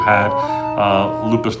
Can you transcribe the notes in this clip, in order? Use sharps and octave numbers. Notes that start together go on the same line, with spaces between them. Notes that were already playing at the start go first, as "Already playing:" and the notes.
Already playing: B5
C4
C#4
D4
D#4 A5
A5